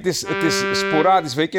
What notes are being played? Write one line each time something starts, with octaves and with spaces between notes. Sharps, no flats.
G3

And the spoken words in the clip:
het is, het is sporadisch, weet je.